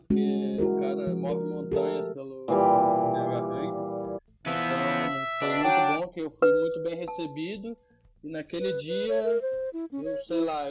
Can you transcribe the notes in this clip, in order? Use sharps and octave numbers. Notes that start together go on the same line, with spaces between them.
G3 G#3 C#4 F#4
E4 F#4 G#4 A#4
F3
A#4
G4 A4 A#4 E5
A#2 E3 G3
E3 F3 B3 E5
B2 D4
F#3 G5 D6
B4
A5
B4
B4
C#5
A#4
C5
E4
C#4
C#5
E4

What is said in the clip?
porque o cara move montanhas pelo, pelo BH Rugby. Então foi muito bom que eu fui muito bem recebido e naquele dia eu sei lá,